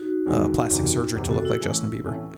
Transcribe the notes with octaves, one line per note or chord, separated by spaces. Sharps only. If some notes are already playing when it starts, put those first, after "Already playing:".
Already playing: D#4 F#4
E2 D#3 G#3
F#1 E2 C3
F#1 E2 C3
F#4 A4
E4 G#4
A2 E3 A3 C#4 E4
A2 E3 A3 C#4